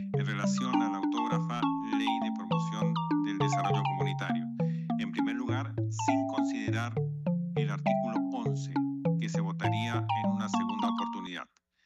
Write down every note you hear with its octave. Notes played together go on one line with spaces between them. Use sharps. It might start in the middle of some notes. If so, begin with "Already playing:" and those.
Already playing: G3
C#3
G3
D6
C#6
D4 G5 A#5
D4
A5 C#6
E3
C#4 A5 C#6
C#4
G5 A#5
A3
E3 A5 C#6
E3
A#5 D6
D4
C#3 A5 C#6
F5
G5
C#3 A5
G5 A#5
C#3
A#3
E3
A#3
C#4
A2
A2
A5
C#4 E5 G5
C#4
A2
D3
F3
D3
G3 E5 G5
C#4
C#3
C#4
E3
E3
A2 F5 A5
A2
G5 A#5
G3
A#3 A5 C#6
A5
A#3 A#5
C#6
A#5 D6